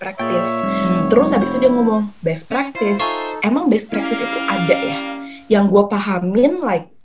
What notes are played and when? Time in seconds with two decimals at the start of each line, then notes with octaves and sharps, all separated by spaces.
0.19 A#2 G#4 C#5 D5 E5 G5
0.63 F1 G3
1.41 E4 C5
2.51 C#4
2.75 E4 F4 C5
3.00 D#4 F4 A4 C5 E5 G#5 C#6
3.92 G3 A#3 C#4 E4 F5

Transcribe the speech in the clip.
practice. Hmm. Terus habis itu dia ngomong best practice. Emang best practice itu ada ya? Yang gue pahamin like